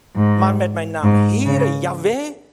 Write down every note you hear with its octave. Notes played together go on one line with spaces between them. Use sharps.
G#2
G#2
C#3